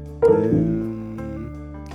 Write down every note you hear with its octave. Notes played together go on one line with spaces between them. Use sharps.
A#4
E3 A4
A1